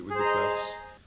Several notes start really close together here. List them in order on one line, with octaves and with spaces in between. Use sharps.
G#4 C5 A#5 D#5